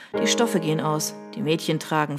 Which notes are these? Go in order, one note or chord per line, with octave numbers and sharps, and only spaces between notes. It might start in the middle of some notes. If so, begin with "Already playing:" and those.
G#3 D#4 A#4 C#5